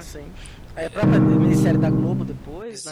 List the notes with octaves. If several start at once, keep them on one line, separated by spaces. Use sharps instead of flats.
A#1 C3 D#3 G3 B3